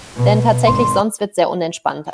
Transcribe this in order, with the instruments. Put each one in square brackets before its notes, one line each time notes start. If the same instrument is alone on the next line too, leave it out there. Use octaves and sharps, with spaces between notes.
[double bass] B2
[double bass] G#1 [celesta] C6